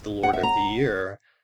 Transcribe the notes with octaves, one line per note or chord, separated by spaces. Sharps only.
F#5
E5
A#5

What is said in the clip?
the Lord of the year,